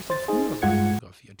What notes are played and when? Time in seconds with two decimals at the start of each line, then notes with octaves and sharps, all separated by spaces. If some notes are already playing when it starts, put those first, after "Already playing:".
0.10 C5 A6
0.28 D#4 G#4
0.62 G2 G#3 F4 F#5 G#6 C#7